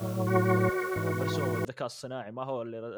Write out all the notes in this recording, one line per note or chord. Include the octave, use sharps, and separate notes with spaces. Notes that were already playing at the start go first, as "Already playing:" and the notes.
Already playing: A2 F#3
F#4
G#2 E3